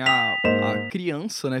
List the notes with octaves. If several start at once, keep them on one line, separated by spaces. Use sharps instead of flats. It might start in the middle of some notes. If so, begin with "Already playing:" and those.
G5 D#6 B6 F7
G#2 A#3 C5 D#5 E7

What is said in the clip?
a, a criança, né?